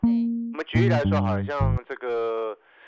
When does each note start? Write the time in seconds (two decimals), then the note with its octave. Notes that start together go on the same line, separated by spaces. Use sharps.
0.03 A#3
0.75 A#2
1.05 G2
1.61 G#1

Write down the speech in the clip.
对。我们举例来说，好像这个